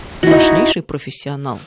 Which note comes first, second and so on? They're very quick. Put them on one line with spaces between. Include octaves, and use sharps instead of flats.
F#4 E4 D#4